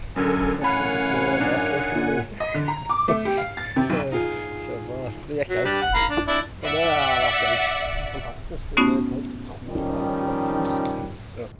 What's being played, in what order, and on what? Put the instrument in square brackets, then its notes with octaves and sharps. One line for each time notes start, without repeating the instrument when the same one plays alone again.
[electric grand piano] A1 D3 [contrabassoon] F#2 [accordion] A4 A#4 G#5
[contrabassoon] A1 [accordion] F#2 F#5 G#5 [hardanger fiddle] C#5 F5 [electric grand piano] A5 B5
[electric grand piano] D4 D#4
[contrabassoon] A#2
[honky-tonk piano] D#5
D3
A#5
D6
A3
G4
F5
A6
C3
B1
[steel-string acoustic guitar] D#4 F4 G#4
[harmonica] F#3
G3 D4
F#5
F5 A#5 B5
D4
D4 E4 D5
[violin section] D5 E5 F#5
[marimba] A3 B3 C#4 D#4 F#4
[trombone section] D#3 F3 G3 C#4 D#4